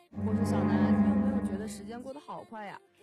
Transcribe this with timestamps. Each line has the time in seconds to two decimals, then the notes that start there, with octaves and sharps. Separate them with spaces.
0.13 D2 G2 G#3